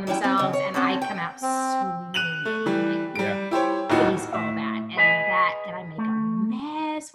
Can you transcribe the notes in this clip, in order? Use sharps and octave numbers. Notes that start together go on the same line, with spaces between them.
F#3 G3 C#4 E4 G5
C4
F2 C#3
C#5
C4 C#4 F#4 A4
G5
C4
F#6 D#7 F7 F#7
A3
E3 G3
G3 D7
E4 G4 C5 C#5
D1 D#2 D#4 E4 F#4
A2 E5
G#4 B4 D#5 E5 G#5
A3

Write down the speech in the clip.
themselves and i come out swinging like yeah baseball bat and that and i make a mess